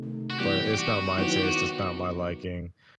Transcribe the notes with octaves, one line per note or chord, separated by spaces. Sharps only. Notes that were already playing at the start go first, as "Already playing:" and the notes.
Already playing: C3 D#3 A3
F#4
E3 G3 B3 G4
G4
F#4
D#3 F#3 B3 E4 G4 B4
F#4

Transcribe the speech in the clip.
But it's not my taste. It's not my liking.